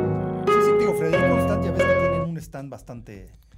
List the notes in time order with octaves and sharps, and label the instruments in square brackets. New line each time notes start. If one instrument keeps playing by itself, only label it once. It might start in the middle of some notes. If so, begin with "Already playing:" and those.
Already playing: [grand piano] G#2 D#3 F#3 B3 [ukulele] F#4
[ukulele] G#4
[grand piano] F1 F2 F3 [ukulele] C#5
[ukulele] C#5